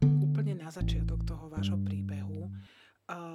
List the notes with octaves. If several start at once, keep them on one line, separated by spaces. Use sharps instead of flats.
D3 B3
A1
G2